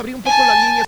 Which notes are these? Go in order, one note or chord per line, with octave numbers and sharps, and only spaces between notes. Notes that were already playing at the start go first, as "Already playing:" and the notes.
G#5 A5